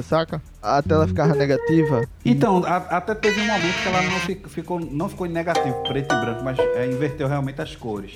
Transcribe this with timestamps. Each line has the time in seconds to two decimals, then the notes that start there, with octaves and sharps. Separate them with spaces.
0.86 F#2
1.25 G#4
1.56 A#4
2.26 C#3
3.24 E4 B4
3.38 A#3
3.61 E4 A#4
3.76 A3 A#3
3.93 D#3
4.10 F3 C5
5.55 C4 G4 A#4 D#5 F#5
5.85 G7
6.10 F4 E5 F#5 D6
6.59 B4